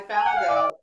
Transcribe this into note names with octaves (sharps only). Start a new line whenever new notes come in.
G#5
F#5
F5
D5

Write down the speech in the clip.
found out